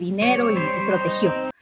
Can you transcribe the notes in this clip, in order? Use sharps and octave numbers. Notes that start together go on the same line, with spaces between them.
G3 C#5
C4
G3 C5
G3
D#4 C5
D#4
C4